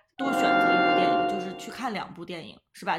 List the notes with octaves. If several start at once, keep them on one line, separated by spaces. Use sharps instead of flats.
F#1 D#2 C4 D4 F#4 F5